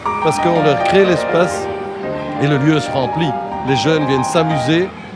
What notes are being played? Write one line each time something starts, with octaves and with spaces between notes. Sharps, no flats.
G#3 A#5 D6
G5 A#5
D4
D#5 G5
F3 D5 F5
F3 D#5 G5
D5
A#3 C5 D#5
A#4 D5
D#3 F4 G#4
G4
A#3 G4
G3
D3 C5 D#5
D4 G5
D5 F5
D4 A#4 D5
D5 F5
G3
D#5 G5
G3 G#5
A#5
G3 F5 G#5
C3 G5 A#5
G5 A#5
D#3
C5 D#5
C4 G#5 C6
G#5
G5 A#5
D#3
F5 G#5
A#3 D#5 G5